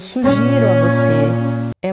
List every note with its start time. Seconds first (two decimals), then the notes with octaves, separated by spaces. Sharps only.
0.23 A#2 C#4